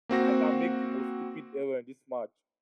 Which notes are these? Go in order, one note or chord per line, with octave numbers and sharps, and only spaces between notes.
A#3 C4 F#4 A#6